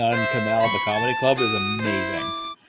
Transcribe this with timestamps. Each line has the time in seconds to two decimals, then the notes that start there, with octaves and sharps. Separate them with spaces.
0.12 C5 E5
0.59 B5 C#6
0.93 A5
1.36 F#4 D#6
1.81 E4 C5
2.19 D6